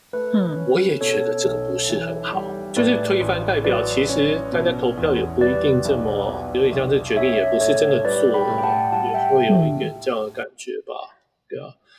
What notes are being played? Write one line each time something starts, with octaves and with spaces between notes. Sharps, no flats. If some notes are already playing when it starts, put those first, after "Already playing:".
A3 B4
C#4
B2 A4 C#5
B1
E3
G3
A2 B4 D5
A1
F#3 B4 D5
C#4
B2
E2
G3 B4 D5
B1
B2
B1
C#4 C#5 E5
A2 A4 C#5
G3 B4 D5
G5 B5
A2
G5
F#5 A5
G3 F#5 A5
E5 G5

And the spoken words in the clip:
嗯，我也觉得这个不是很好。就是推翻代表，其实大家投票也不一定这么有点像这决定，也不是真的做了，有时候有一点这样的感觉吧，嗯、对啊。